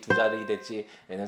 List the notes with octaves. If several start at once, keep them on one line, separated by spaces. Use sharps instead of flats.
C5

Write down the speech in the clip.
두 달이 될지는